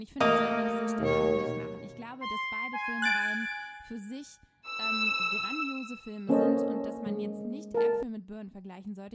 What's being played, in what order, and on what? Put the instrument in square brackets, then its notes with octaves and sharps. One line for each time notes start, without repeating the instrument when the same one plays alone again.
[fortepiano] A1 D#5 [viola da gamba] A3 [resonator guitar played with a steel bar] A#3
[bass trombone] D#2 [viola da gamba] B2 C#5
[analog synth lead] C6
G#5
[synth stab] F#6 A6 D7
[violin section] E6
[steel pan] A#3 C#4 A4 C5 C#5 D#5
G#3
A#4 A5